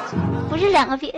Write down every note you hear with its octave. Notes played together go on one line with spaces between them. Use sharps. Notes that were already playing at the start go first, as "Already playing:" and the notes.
F#2 A#2 C#3 E3 F#3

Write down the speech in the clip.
不是两个屁。